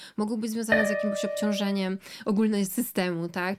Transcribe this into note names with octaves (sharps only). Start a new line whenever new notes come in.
D5 D#5